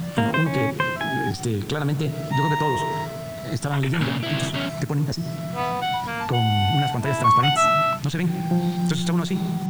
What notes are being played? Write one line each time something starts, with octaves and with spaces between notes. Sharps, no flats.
A#3
C5
C#4
C5
G#5
A#5
A#2 C#3
C3 E4
E2 C#4
B3
F#5
A#3
F#5
E4
C#6
F#5
E5
F3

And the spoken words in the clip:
Uno que este, claramente, yo creo que todos estaban leyendo, ratitos, te ponen así, con unas pantallas transparentes. No se ven. Entonces está uno así,